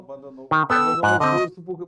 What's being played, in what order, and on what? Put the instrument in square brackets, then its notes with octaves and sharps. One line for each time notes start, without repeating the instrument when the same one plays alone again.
[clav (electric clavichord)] D#3
[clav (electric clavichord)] B3 A4 G5 [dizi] E6
[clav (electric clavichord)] G#2 [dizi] F#6
[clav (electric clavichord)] D3 C4 [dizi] D#5